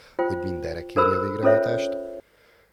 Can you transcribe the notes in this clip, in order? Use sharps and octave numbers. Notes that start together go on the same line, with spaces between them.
F4 C5 G5
D4 A4 A#4 C5 B5 E6
C#4 F4 A4 C5 C#5 E5